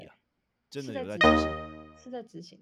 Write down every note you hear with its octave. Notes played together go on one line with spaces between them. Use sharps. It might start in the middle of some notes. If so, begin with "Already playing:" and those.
D#2 D#5